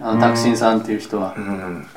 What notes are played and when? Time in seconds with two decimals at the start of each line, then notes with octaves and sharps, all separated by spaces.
0.13 A#2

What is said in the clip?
あのタクシンさんっていう人は、うん。